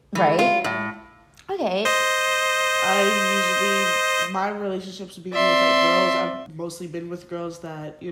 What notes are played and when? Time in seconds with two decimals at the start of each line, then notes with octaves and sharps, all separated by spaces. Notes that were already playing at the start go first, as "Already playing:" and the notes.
0.15 E3
0.39 F4
0.64 A2
1.85 C5 D#5
5.33 C4 D5 E5 C6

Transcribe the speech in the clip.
Right? Yeah. Okay. I usually my relationships being with like girls, I've mostly been with girls that you